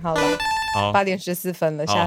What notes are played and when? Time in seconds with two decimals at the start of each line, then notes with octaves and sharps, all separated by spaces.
0.16 D4 B4
0.40 A5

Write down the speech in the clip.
好了，好，八点十四分了，吓死了。